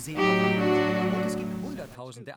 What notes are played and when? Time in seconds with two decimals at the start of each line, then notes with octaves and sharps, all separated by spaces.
0.16 A2 F#3 D#4 G4
0.58 D4 F#4